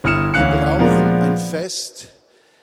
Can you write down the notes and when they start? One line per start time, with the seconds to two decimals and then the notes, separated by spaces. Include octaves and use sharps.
0.04 G1 E4 D#6 F6 C#7 E7
0.34 D2 E3 C#4 F5 F#6 C#7
0.79 A#2 F3 G#3 B3 D4 A#4